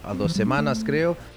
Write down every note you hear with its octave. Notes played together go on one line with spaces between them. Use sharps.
C4
E3
G3
D4
A3